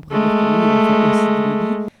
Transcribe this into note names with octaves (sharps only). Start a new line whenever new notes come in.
G#3 A3